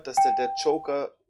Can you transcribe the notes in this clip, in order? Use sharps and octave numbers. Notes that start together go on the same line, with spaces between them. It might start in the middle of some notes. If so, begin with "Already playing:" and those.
G5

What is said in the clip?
dass der, der Joker